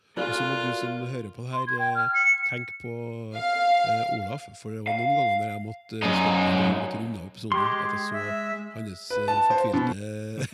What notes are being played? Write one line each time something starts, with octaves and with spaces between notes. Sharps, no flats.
F4 F#4 A4 A#4 D5 F#6
C6
G#6
G5
F6
C#7
F5
F5
F#2 D#4
G#3 G4 C6
E5
B4
A5
C5
B2